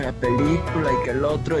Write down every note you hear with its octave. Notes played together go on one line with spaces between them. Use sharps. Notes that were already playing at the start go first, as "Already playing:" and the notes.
B4
F#3
B2
B4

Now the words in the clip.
la película y que el otro.